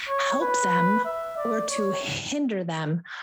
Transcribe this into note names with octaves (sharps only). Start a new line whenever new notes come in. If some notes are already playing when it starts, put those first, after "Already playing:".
C#5
B4
E5
D5
C#5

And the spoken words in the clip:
help them or to hinder them